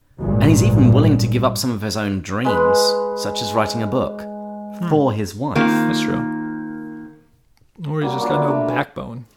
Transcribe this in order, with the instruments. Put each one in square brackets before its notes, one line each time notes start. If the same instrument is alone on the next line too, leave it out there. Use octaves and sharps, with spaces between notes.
[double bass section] G#1 C#2 G2 A#2
[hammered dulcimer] G#3 B4
[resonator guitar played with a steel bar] D#3 A#3 C4 F4
[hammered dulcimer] F#3 G3 A#3
A#3 D4 F4 F#4
D4 E4 E5
A3 C4 A#5 D6
A2 E3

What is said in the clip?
And he's even willing to give up some of his own dreams, such as writing a book, Hmm. for his wife. That's true. Or he's just got no backbone.